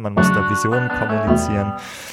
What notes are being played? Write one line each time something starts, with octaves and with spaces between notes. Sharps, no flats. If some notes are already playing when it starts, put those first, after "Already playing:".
E2 C#3 F#3 A3 D4 F#4
B3 D4
B3 D4
A3 C#4
E2 B2 G3 A3 B3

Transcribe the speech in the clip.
Man muss da Visionen kommunizieren